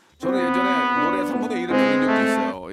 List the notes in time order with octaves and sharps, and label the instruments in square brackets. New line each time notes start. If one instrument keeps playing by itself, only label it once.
[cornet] B3 [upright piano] C4
[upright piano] D4
B3
[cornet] G#3 [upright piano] C4
[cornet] A3